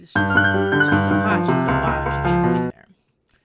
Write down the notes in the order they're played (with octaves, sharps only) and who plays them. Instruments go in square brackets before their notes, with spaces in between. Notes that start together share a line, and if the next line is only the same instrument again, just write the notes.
[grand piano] G2 G6
F6
G2 F#6
G6
G3
D3 G6
F#6
G2 G6
G2
F3
C3
C#2
C#2
C#2
F3
B2